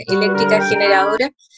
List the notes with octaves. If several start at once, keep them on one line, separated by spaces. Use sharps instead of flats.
G3 F#4
B4
D3 A#4
D3 G5
A#5
C#4 B5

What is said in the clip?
eléctricas generadoras